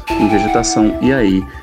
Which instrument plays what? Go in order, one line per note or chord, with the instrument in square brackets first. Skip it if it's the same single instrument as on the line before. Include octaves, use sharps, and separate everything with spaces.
[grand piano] E4 [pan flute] A5
[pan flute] G#5
G5
F#5
F#5
E5
A5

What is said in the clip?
em vegetação e aí